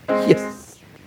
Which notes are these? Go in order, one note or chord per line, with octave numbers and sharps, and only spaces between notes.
G#3 C4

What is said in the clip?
Yes.